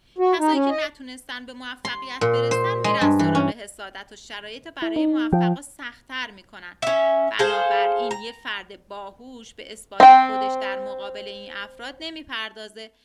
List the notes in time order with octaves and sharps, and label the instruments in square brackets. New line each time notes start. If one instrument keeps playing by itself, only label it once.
[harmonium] F#4
D#4
C#4
D#5
[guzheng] C6
A#2
C5
G#3
G2
E3
C#4
[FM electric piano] E4
D#4
[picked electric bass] F3 [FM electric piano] G5
[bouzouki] C#4 E5
G#4 A4 C5 F5
A#5
[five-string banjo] C4 G5